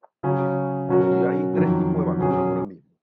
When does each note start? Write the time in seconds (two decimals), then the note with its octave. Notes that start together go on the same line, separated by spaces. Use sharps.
0.23 C#3 F#3 C#4 G#4
0.89 B2 F#3 C#4 F#4 A#4
1.54 F2 D#3 F#3
2.18 B2 F#3 C#4 G#4